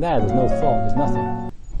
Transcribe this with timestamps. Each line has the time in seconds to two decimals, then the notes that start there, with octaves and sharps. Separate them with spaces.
0.19 A2 F#3 F#5
0.29 F5
0.40 D#5
0.51 C#5
0.62 F5
0.97 A5
1.04 A#2 F#3 F#5
1.15 A5
1.26 F#5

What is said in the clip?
there. There's no thought. There's nothing.